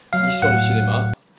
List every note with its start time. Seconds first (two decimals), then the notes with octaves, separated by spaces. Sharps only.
0.13 F#3 F5
0.42 A2 F#5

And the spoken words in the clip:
l'histoire du cinéma